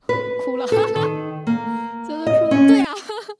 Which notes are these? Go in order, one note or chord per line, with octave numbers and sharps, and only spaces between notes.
B4
A4
D#3
A#3
D#5
C#4